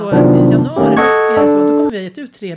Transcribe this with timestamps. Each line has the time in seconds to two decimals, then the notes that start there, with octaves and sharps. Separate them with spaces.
0.11 C3 D#3 F3 F#3 B3 D4
0.76 D#3 A3 A#3 C#4 G4
0.97 A4 D#5 F#5 C#6 G#6
1.37 D4 A4